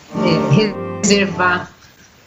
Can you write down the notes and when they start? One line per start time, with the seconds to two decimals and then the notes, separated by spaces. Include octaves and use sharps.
0.10 D#3 A3 D4 G4 A#4
0.68 G2 F3 C4 G4 C5
1.27 G2 D3 A3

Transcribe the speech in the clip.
é, reservar